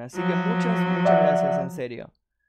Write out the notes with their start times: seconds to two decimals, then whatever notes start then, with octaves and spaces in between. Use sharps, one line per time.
0.14 F3 F#3
1.05 D5 E5 F#5